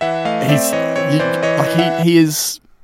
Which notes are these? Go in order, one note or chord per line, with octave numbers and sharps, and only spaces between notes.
E3 E5 F#5
A3 D#5 F5
C4 D5 E5
E3 C#5 D#5
C4 C#5
E3 C5 D5
E3 C#5 D#5
E3
E5 F#5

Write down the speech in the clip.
he's you, like he he is